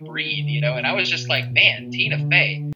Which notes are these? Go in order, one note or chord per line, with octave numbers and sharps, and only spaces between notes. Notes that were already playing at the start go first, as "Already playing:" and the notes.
Already playing: D#3
D3
B2
A#2
B2
D3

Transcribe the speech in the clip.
breed, you know. And I was just like, man, Tina Fey,